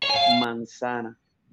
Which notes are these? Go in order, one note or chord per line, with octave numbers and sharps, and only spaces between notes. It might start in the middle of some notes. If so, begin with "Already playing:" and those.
C#5
G#5
F5